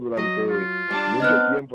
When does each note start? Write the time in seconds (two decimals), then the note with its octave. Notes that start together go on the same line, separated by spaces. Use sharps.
0.17 F#3 D#5
0.49 F4
0.91 G3 D4
1.20 B3 C4 D#5 F6 F#6